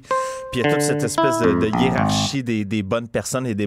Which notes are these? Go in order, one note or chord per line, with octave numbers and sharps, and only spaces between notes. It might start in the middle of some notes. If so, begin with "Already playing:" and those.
C5
D3
E4
F2
A#1
G#1